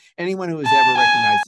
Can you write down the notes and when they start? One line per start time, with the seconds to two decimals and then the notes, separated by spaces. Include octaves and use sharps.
0.66 A5
0.98 G#5